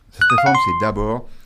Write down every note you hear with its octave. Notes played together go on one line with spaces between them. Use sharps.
F#6
D#6
F5
F#5
C6